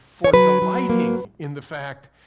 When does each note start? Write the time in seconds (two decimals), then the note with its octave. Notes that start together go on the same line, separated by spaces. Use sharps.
0.24 C#5
0.33 F#3 B4
0.62 F#3
0.90 A#3